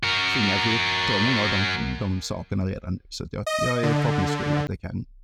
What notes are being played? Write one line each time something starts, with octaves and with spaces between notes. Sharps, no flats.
F#4 A#4
D#5
D3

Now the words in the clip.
tvingar vi ta många av de, de sakerna redan nu. Så jag, jag är förhoppningsfull att det kan